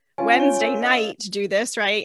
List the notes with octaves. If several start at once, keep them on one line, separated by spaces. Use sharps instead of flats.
C#4 F4 G#5
C#5
A#4
D#5